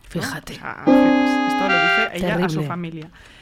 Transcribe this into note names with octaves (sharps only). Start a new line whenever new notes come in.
C4 D4 G#4
G4 F5